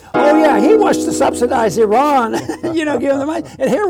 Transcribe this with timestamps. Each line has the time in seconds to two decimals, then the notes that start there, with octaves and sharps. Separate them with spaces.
0.14 B3 D#4 F4 F#4 G#4